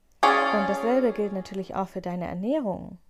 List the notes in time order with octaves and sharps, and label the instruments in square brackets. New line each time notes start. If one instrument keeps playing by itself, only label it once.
[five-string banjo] C#4 F4 G#4 C#5 D5